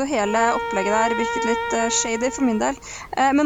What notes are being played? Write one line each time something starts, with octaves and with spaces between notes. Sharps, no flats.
A#4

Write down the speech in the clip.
jo hele opplegget der virket litt eh, shady for min del. Eh, men